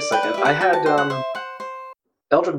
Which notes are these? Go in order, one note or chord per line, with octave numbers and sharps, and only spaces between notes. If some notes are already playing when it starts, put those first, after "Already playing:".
Already playing: D5
B4 G5
F#5
G4 E5
F#5
F#4 G5
A5
C5 G5
F#5
C5 E5
C5 F#5
C5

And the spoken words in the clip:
second. I had um, Eldrick